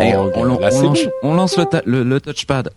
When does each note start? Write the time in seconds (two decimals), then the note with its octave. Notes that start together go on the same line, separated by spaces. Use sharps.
0.12 B4
0.22 C5
1.52 G4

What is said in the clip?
on, on, lance, le, le, touchpad.